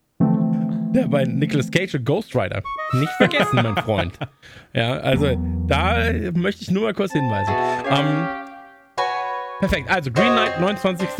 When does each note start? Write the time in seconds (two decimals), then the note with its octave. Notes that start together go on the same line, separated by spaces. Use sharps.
0.20 D3 E3 F3 A3 C4
2.65 C#6
2.78 D#5
2.90 E6
3.06 F#5
3.23 F4
3.35 G#4
3.51 D#6
3.64 A#3
5.13 E2 F#3 A#3 B3
7.11 C4 A5
7.47 B2 E4 F#4 G#4
7.84 C#4 G4 C#5 F5
8.98 F#4 B4 C#5 G#5
10.16 F#4 C5 C#5 D#5
10.46 C4
10.99 C4 D4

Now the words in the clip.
der bei Nicolas Cage und Ghost Rider. Nicht vergessen, mein Freund. Ja, also da möchte ich nur mal kurz hinweisen. Ähm, perfekt. Also Green Knight, 29.